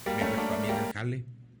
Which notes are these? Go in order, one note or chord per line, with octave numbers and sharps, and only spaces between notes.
G3 A#3
A3 C#4
A#3 D4
G3 A#3